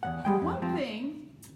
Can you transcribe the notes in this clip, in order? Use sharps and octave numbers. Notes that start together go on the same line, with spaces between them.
E2 G#2 F#5
G3 G#3 G5
F2
F3 C4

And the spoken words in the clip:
One thing,